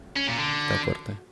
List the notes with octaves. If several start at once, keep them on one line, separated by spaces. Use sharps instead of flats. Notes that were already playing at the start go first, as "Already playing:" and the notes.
C#4
A#2
D3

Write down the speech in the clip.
está fuerte.